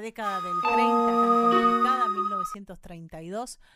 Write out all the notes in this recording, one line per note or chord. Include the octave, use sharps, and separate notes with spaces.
D#6
A#3 A5
F#4